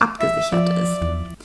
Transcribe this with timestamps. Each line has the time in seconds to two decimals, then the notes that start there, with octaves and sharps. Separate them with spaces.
0.20 E5
0.53 F3 D5
1.02 E2